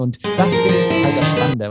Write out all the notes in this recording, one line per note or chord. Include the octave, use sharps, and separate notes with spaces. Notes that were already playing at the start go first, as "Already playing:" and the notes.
G#3
F3
A#4
F3
E4
D3
D#3
B4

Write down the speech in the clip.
Und das finde ich ist halt das Spannende.